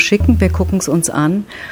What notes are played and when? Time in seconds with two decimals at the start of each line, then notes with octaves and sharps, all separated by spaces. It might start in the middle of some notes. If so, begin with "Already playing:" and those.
0.20 E2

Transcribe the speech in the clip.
schicken, wir gucken es uns an.